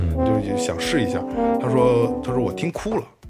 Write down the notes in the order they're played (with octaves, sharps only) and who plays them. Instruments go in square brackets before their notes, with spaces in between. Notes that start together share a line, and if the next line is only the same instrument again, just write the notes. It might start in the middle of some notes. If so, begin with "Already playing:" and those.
Already playing: [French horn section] E2 C#3 E3
[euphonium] C4
B3
B3
[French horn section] D3 G3 C4
[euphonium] A#3
A3
B3
[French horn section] F#2 D#3 F#3 [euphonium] B3